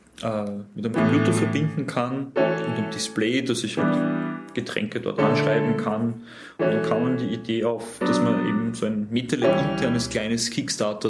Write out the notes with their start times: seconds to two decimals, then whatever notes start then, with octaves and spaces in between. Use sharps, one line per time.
0.94 A2 E3 B3
2.36 E3 A3 C#4 F#4 A4
3.77 E3 G3 B3 D4
5.18 D3 A3 C#4 E4 A4
6.59 E3 A3 C#4 F#4
8.01 F#3 B3 D4
9.42 E3 G3 C#4 E4 G4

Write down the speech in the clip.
äh, mit einem Computer verbinden kann und einem Display, dass ich halt die Getränke dort anschreiben kann. Und dann kam die Idee auf, dass man eben so ein MetaLab internes kleines Kickstarter